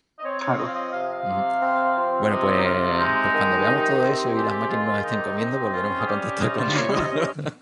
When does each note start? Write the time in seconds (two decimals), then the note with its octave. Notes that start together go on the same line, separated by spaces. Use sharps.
0.19 D#5
0.24 C4 C#5
0.41 C#5
0.58 F3 D#5
0.68 F5
0.75 D#5
0.92 C3 F5
1.12 F5
1.27 C3
1.61 C4
1.96 F3
2.29 C3 D#5
2.54 D#4
2.64 C3 F4
2.98 G#3 D#4
3.33 D#3
3.67 C3
4.01 C4
4.36 G#3 G4
4.43 F4
4.50 G4
4.70 D#3 F4
5.04 C3 D#4
5.39 C4 D#4
5.73 C#4 F4
5.98 G#4
6.07 G3 G4
6.41 C3 D#4
6.59 F4
6.76 C3 C#5
6.93 D#5
7.10 C#4 D#5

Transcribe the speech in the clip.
Claro. Bueno, pues, pues cuando veamos todo eso y las máquinas nos estén comiendo, volveremos a contactar contigo.